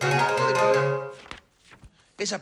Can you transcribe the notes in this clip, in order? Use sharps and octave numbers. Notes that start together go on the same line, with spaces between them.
C#3 F#4
G#4
G#3 A#4
C5
C3
F3 G#3
C#3